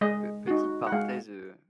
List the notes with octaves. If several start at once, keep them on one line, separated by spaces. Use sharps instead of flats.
G#3 D#5
D#4 F#4
F#5
G#3 F5